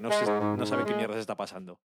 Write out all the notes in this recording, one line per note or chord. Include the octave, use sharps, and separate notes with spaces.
G#3
G#2
G#2
G#2
C#4
G#3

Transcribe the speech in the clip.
no, se, no sabe qué mierda se está pasando.